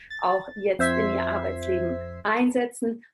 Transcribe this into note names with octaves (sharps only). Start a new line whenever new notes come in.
A6
F2 C5 E5 G#6 B6 C7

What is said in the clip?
auch jetzt in ihr Arbeitsleben einsetzen.